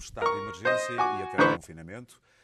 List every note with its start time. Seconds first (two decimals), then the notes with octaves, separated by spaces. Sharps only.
0.22 A#4 C#6
0.65 C5 D#5
0.98 F#4 G#5 D6
1.38 A1 D3 B4 C5 B5 C#6